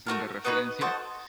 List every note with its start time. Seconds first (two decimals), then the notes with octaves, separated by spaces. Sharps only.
0.06 A3 D4 F#4 A#4
0.44 B3 D#4 F#4 B4
0.81 F#4 A4 C5 D#5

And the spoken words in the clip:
es el de referencia,